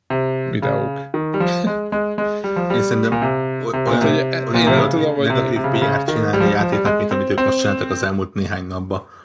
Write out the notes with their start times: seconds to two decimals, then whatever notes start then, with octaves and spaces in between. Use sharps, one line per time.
0.10 C3
0.62 C#3
1.14 D#3
1.34 G3
1.40 F3
1.67 G#3
1.92 G#3
2.18 G#3
2.44 G3
2.56 F3
2.70 G3
3.12 A#2
3.22 C3
3.73 C3
3.87 A#2
4.01 C3
4.54 A#2
4.67 C3
4.77 C#3
5.30 C3
5.56 C3
5.64 C#3
5.73 C3
5.82 C#3
6.08 D#3
6.33 G3
6.40 F3
6.46 G3
6.60 F3
6.72 G3
6.86 G#3
7.11 C4
7.38 C4